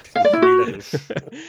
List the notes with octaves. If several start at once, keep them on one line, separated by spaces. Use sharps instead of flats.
F5
D5
E4
F#4